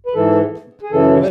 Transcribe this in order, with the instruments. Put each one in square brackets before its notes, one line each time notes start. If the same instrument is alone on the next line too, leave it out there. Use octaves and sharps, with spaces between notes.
[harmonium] B4
G#2 E3 A4
G#4
F#2 C#3 E3 A4